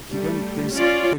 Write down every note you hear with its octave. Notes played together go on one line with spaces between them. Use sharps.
G3 A3
C#4 F4 D5